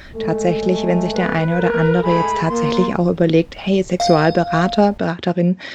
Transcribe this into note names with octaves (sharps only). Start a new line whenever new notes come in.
G#3 A3
B4
A#4
G#3 A3 G#4 B5
A#3 C6
F5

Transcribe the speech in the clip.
tatsächlich, wenn sich der eine oder andere jetzt tatsächlich auch überlegt, hey, Sexualberater, Beraterin